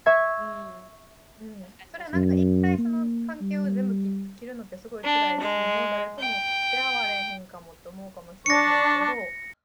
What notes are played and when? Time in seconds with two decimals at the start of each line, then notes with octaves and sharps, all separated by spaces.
0.06 E5 C#6 G#6
2.14 F#2
2.78 A#3
3.41 G3
5.04 D4
5.40 G#3
6.19 G5
8.46 D4 C#6 A#6 C#7